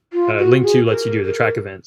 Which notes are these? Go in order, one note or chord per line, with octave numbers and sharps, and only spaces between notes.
F4
F#4
G#4
A#4
A#4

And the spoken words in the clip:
uh, link to lets you do the track event.